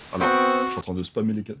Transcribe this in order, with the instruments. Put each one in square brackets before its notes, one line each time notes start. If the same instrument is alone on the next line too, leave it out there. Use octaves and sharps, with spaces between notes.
[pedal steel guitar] B3 C4 G5 [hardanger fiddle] F#4